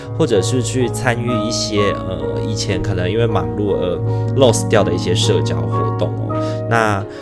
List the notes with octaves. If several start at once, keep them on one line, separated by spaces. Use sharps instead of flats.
A2
A2
A1
A3
A3
A1
A1
A1
A2
A1
A2
A1
A#3
A#3
A2
A#3
F#3
A#3
A2
A#3
A2
A#3
D#4
D#4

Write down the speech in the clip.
或者是去参与一些呃以前可能因为忙碌而 lost 掉的一些社交活动哦。那